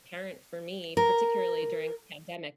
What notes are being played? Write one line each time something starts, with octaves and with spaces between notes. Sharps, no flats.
A#4